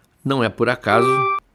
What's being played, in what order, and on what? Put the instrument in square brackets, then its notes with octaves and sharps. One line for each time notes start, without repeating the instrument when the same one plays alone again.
[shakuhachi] G4 [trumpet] D6